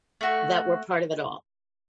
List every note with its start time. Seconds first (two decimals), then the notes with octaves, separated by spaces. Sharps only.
0.21 A3 F#4 C#6